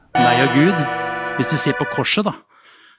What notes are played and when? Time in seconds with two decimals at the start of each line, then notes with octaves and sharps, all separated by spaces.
0.15 A#2 E3 B4 D5 F#5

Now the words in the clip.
meg og Gud. Hvis vi ser på korset, da.